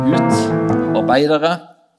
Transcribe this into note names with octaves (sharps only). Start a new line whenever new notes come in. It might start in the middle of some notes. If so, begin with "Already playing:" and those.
Already playing: C3 C4
E3 A#3
A2 A3
E3
A2 B3
E3